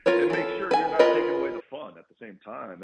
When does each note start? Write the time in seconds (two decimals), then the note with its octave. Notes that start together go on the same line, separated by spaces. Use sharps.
0.06 F4 A#4 B4 C#5
0.30 E3 A4
0.71 B4 G#5
0.99 F4 A#4 B4 C#5 D#5